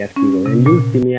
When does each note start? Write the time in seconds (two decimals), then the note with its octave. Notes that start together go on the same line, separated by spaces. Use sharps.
0.16 C#4
0.46 C3
0.66 A#2